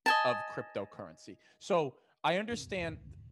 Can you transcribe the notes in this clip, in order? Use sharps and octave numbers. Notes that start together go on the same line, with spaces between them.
D#5 G#5 A5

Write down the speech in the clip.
of cryptocurrency? So I understand